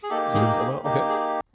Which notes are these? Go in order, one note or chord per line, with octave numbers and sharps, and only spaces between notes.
G#4
A#3 D#4 G4 A4
G#4
G#4
A#3 D#4 G4
G#4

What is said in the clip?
so Mhm. ist, aber okay.